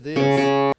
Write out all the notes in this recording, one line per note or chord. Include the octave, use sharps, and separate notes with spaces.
C#3
C#3